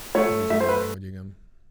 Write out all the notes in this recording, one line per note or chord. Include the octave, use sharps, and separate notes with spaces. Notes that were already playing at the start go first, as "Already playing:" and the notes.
A3 C#5
A3 E5
C5
B4